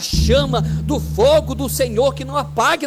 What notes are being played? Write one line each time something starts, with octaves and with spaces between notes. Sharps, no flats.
D2 D#3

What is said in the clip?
chama do fogo do Senhor que não apague